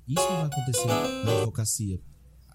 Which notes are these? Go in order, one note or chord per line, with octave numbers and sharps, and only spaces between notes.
F4 F#4 G#4 C#5 F#5
F#5
F4 B4
E3 G#3 B3 D4 E4
C4
D3 D#3 F#3 G4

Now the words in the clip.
Isso não vai acontecer na advocacia.